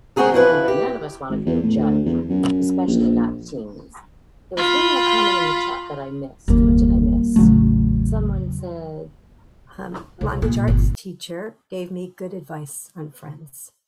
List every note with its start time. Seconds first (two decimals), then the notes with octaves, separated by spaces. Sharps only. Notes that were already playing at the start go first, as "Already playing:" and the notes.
0.16 G#3 C4 C#4 F#4 G#4 A#4
0.34 F3 E4 B4
0.68 G4
1.29 G#1
1.46 E2
1.63 A2
1.77 D2
2.06 E2
2.29 F#2
2.87 A#1
4.57 F4 B5
6.48 F#1 D#2 G3 A#3
7.36 A1 E2 C#3 F#3 A3
10.21 C2
10.42 A#2
10.68 G1